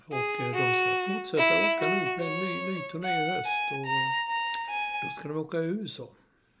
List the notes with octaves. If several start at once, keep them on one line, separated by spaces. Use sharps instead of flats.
G#4
F#4
E4
F#4
C#5
F#5
G#5
A#5
A#5
G#5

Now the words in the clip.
Och eh, de ska fortsätta åka nu. Det blir en ny, ny turné i höst och eh, då ska de åka i USA.